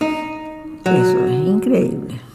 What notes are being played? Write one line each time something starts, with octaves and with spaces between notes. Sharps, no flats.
D#4
F#3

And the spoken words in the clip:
Eso es increíble.